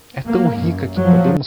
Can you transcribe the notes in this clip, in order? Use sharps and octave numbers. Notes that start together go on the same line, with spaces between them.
A#3
F#2
F3 F#3